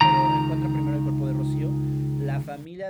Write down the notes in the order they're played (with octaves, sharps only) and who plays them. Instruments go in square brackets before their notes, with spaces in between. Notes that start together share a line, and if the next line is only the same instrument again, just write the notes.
[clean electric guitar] C#2 D#3 A#5